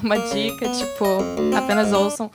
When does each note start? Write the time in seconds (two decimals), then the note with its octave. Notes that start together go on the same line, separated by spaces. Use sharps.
0.15 A#3
0.31 C#3
0.49 D#6
0.64 B3
0.81 C#5
1.05 D#5
1.20 F2
1.37 D2
1.52 C4
1.71 F5
1.84 G#2
1.95 D4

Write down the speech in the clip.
uma dica, tipo, apenas ouçam.